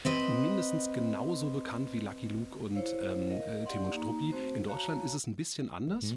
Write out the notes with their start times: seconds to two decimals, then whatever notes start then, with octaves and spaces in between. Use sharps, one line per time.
0.05 C4 B4 D#5
2.75 E4 C5 C#5 F5
3.30 A#4 D#5 F5
3.66 G4 D5 F5 F#5 C6
3.92 A#3 D#4 A#5
4.32 A3 C4 F#4 C5
4.68 F#4 C#5 F5 A5 A#5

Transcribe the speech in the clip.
mindestens genauso bekannt wie Lucky Luke und ähm, äh, Tim und Struppi. In Deutschland ist es ein bisschen anders, mhm.